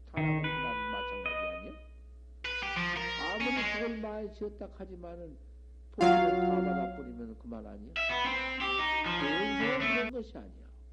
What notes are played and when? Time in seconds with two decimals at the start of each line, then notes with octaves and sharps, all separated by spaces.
0.17 D#3
0.44 B4
1.26 D#5
2.45 B4
2.63 G4
2.76 F3
2.97 A#4
3.41 C#4
3.57 G#3
6.01 F#3 F4 F5
7.97 E5
8.10 B3
8.25 C4
8.61 G4
8.79 D#4
9.06 F3
9.20 C#4
9.60 D3
9.81 A3